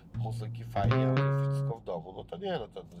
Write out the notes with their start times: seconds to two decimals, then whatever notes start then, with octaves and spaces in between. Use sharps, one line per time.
0.14 A#2
0.76 G#2
0.84 A#2
0.91 C3
1.16 C#3